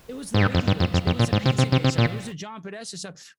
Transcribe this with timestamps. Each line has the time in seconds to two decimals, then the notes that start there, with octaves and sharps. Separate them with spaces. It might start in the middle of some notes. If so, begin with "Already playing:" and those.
0.34 G#2
0.42 G2
0.55 F2
0.68 G2
0.80 F2
0.94 F2
1.07 F2
1.19 A#2
1.33 G#2
1.46 C3
1.58 C3
1.72 C3
1.84 C3
1.98 A#2